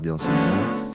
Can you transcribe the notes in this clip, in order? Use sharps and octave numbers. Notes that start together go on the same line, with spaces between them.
D3 F3 A3 B3 C#4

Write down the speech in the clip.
des enseignements.